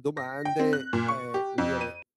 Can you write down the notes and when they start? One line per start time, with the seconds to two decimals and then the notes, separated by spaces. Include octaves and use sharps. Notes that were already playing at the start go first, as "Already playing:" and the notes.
0.17 A#6
0.45 G5
0.59 C4
0.73 F#6
0.93 A#2
1.08 C#6
1.34 G4
1.58 F2
1.81 D#7